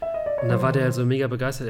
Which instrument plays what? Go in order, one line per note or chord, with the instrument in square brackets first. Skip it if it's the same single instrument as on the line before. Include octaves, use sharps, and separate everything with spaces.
[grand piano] E5
D#5
D5
C#5
[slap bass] F#3 [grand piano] C5
[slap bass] D#3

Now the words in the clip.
und da war der so mega begeistert.